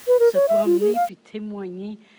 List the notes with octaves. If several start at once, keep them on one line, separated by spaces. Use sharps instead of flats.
B4
A#4
C#5
E5
F4
G#4
F5